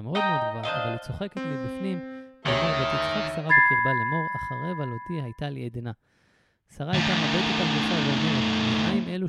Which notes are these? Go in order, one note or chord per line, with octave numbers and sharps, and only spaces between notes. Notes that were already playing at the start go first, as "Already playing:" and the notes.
D#4 D#5 G5 A#5
D4 C5 D#5 F5
C4
D2 D#3 G4 C#5 E5
B5 G#6 A6 C7
D#3 A3